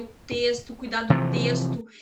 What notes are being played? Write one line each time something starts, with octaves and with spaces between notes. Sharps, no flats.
C3 E3 F3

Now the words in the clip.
o texto, cuidar do texto